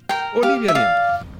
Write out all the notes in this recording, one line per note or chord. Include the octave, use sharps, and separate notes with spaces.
A#4 G5
G4 F5
E5
D5 F5